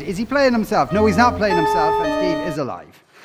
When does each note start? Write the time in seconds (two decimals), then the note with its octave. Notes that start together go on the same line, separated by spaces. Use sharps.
0.89 F2 D#5
1.50 G#4 A5
2.04 D4 D#5